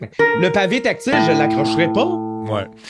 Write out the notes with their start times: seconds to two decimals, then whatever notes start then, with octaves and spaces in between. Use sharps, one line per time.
0.19 A#4
1.12 A2